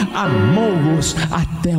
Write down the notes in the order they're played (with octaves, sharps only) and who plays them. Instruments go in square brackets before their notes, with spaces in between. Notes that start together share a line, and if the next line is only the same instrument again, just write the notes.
[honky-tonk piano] G2 F#3 C#5 F6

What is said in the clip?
amou-os até